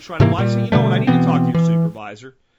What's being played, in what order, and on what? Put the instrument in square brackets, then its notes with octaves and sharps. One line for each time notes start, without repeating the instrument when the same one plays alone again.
[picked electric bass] G#2 C3 E3 A#3
A#2 G3
B2 D3 G3 A3
B2 E3 B3 C4
E3